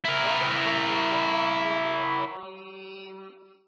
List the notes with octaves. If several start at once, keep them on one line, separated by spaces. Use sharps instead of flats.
E4 A#4